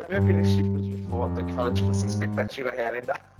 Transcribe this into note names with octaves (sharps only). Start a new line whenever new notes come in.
G2
F2
G2
G#2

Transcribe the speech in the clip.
viu aqueles tipos de foto que fala, tipo assim, expectativa realidade.